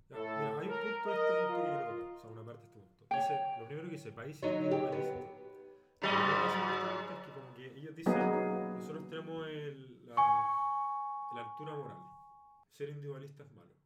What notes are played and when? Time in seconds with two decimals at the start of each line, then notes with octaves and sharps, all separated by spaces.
0.15 A2 A4
0.68 A#4
1.06 A#4 D#5
1.50 F4
3.11 C#5 G5
4.43 F#3 D#4
4.71 G4
4.92 B3
6.02 G#2 F#3 D#5
8.06 F#3 A#3 B3 D#4 G#4
10.17 G#5 C#6